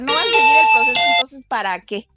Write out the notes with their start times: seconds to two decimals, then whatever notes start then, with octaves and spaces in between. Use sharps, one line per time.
0.09 A#4
0.34 A5
0.96 F5